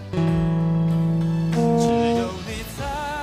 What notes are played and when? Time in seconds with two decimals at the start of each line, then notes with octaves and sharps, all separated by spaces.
0.13 E3 F#3
1.55 A#3